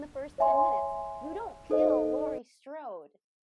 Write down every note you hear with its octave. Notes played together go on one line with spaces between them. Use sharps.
C#5 E5 G#5 C6
D#4 A4 C5 D#5